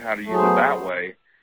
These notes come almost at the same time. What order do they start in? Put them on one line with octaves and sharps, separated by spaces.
A3 F#3 G#4 C5 B3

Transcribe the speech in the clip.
how to use it that way,